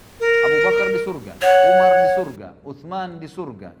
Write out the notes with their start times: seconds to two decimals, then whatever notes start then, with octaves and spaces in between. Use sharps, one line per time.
0.20 A#4
1.42 C#5 F#5